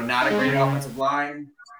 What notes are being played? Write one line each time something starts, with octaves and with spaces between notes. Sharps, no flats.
D#4
G#3
C4
C#3